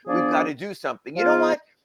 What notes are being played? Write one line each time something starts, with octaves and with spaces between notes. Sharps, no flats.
F3 B3 D4 G#4 D5
F3 B3 F4 G#4